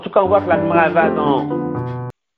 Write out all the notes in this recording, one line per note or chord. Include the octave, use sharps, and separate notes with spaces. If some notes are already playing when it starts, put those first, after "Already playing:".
G2
E3 G3 D4
F3
A3 C4 G4
D3
F3 B3
B2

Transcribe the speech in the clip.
tout cas, on voit que la Gemara va dans